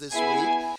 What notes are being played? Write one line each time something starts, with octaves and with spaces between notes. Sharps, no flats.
B3 E4 G#4 G#5